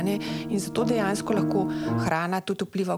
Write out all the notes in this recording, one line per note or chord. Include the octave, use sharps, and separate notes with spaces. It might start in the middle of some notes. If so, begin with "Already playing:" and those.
Already playing: D#3 A#3 E4
D#3 A#3 E4
D#3 A#3 E4
D#3 A#3 E4
A#2 A#3 E4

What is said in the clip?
Ne? In zato dejansko lahko hrana tudi vpliva.